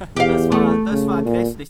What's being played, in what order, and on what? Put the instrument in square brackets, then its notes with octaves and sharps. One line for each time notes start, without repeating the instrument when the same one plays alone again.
[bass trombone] E2 [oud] G4 F5
[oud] A3
[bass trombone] C#3
A#2